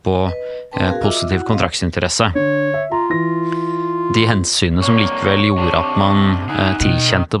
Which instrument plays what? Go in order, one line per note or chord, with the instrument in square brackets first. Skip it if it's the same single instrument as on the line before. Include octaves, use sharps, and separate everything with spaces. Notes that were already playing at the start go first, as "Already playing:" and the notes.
[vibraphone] B4 D#5
C4 D4 B4 G5 A5
F#4 G#4 A#4 F5
F4 D#5 E5 D6 E6
E4 F#4 F#5
C4 D#5 F5
[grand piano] D3 [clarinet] C#5
[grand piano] E5
[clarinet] F4 [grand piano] A#5
[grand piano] E3 A#6
[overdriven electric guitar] C2 A#3 [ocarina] C#5 [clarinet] C#6
[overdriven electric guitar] C3 D4
[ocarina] D#4 [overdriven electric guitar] E4 G#4 [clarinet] F#5
[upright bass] B2 [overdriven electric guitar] D#3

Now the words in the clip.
på positiv kontraktsinteresse. De hensynene som likevel gjorde at man tilkjente